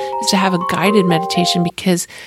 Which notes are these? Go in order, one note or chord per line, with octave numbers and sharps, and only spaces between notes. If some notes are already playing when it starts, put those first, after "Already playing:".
Already playing: G4 C5 G#5
A#5
C6
C#6
G4 A#4 C#5 C6
G5
F5